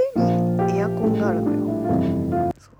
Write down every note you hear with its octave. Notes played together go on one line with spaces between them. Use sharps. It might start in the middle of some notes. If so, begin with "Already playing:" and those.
A#1 A#2 F3 F4
G4
A1 A2 G3 A4
F4
D4
E4
F4
G1 F2 C3 E3 E4
F4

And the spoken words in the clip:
にエアコンがあるのよ。そう。